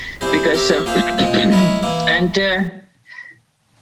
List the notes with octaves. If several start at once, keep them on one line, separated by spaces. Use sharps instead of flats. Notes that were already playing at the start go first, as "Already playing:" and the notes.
G3 C4 E4 G#4 C5
C4 G4 A#4 C#5 E5
A#3 F4 G#4 C5 E5
A#2 G#3 C4
G#3 E4 A#4 C#5 E5
E3 A#3 E4